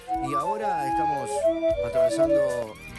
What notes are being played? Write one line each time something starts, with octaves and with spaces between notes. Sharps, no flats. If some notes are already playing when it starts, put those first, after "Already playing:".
E4 F#5
D6
G#4 C#5 A5
A5
G#5
E4
G#4 C#5
C#5
D5
E4 E5
E5
B4 D5
E5
E4 D5
E5
D5
B4